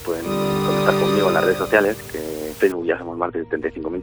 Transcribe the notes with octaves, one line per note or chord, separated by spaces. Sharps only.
D3 G3 D5 D#6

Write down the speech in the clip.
pueden contactar conmigo en las redes sociales, que en Facebook ya somos más de 75.000